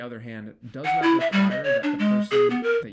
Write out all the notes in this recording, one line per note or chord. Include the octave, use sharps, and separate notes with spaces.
F#5
E4
E5
G3
D#5
C#5
D4
G#3
G#4
B3
A#4